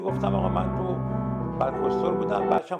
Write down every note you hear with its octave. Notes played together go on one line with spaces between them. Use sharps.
C2
B2 A3
C2
B2 A3
E3
G3 B3 F#4 A4
E3
G3 B3 F#4 A4